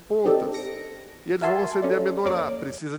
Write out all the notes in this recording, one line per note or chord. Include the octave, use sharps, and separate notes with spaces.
C4 D4 D#4 G4 A4
A#6 C#7 D7
F#4 A#4 E5 G#5 A5 C6
C#4 A4 D5
F2 A#3 C#5 D5